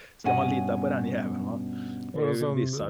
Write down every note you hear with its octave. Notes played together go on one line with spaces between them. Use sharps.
G2 B2 C#4 F#5 G#5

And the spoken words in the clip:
ska man lita på den jäveln va? Vadå som, vissa...